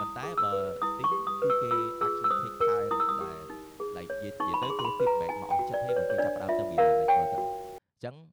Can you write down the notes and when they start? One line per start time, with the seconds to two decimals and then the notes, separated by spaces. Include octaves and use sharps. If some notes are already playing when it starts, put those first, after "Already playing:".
Already playing: E4 D#6
0.23 G#4
0.38 E6
0.52 B4
0.82 E4 D#6
1.04 C#6
1.12 G4
1.27 D#6
1.42 B4
1.50 E6
1.71 F4 E6
2.01 G#4 E6
2.24 E6
2.30 C5 D#6
2.60 A#4 E6
2.91 E4 D#6
3.00 E6
3.09 D#6
3.21 G4
3.50 D#4
3.80 G#4
4.10 C#5
4.40 D#4 C#6
4.54 B5
4.62 C6
4.70 G#4
4.79 C6
4.85 B5
5.00 B4
5.07 A#5
5.29 D#4 G#5
5.51 G5
5.59 F#4
5.74 D5
5.89 B4
5.96 C#5
6.10 C#5
6.18 D4 D5
6.49 F4 E5
6.78 A#4 F5
7.08 C#5 G5
7.38 F#4